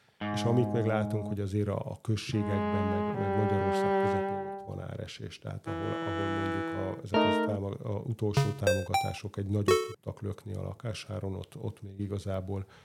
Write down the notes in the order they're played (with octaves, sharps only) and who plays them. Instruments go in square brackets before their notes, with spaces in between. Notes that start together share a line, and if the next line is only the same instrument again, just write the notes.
[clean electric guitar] G#2
[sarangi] G#3
G3
[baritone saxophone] E3
[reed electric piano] A3 D#4 [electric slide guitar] A#4
[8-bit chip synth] C#3
C5
G5
F#4 A4